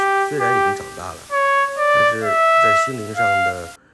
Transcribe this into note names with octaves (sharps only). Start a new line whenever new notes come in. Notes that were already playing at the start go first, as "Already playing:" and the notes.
Already playing: G4
G4
C#5
D5
E5
F5